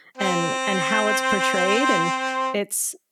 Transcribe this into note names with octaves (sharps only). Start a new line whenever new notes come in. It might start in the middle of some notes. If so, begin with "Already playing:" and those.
C4 C5